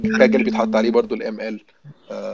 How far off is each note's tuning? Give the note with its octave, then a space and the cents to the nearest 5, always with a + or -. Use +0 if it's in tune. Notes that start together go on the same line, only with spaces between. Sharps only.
A3 -5